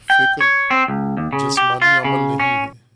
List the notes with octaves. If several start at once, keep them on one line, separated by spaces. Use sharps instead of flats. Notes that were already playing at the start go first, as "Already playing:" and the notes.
G5
C#5
C4
C#2
D#2
C#3
G4
F4
C#3
C#4